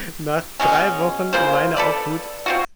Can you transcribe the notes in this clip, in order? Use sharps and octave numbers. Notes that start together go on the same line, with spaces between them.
B2 G#3 C#4
C#3 A#3 F4 C5
A4 B4 D5
C4 F4 F#4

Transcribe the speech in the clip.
nach drei Wochen in meiner Obhut